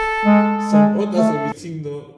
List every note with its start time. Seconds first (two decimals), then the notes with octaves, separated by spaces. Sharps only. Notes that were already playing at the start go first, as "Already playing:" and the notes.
Already playing: A4
0.25 G#3
0.71 G#3
1.16 A3 A4